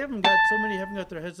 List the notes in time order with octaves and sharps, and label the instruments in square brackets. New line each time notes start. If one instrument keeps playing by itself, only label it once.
[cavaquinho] A5